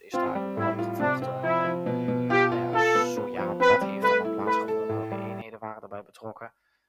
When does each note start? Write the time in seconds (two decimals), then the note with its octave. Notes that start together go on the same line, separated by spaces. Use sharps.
0.13 C4 F4
0.35 G3
0.57 A2 E4
0.79 F4
1.00 C3 D4
1.22 C4
1.44 F3 E4
1.64 F3
1.86 B2
2.08 B2
2.30 F4 G4
2.52 F4
2.73 F4 A4
2.95 B3
3.17 B3
3.38 F3
3.60 C4 B4
3.81 G3
4.03 A3 B4
4.25 E4
4.46 A3 B4
4.68 A4
4.89 A2
5.12 G3